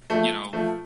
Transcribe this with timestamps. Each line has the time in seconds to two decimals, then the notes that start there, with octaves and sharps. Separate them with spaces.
0.10 F3 A3
0.53 F3 A3